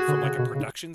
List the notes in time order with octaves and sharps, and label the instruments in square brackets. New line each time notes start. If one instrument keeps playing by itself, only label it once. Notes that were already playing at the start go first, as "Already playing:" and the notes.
Already playing: [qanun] F#4 G#4
[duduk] D3
C#3
B2
C#3